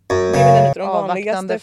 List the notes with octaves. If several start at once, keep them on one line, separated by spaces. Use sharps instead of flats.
F#2
C#3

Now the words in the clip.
det är väl en av de vanligaste fas.